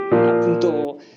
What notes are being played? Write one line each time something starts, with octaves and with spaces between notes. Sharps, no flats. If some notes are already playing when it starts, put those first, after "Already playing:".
Already playing: G4
A#2 F3 A#3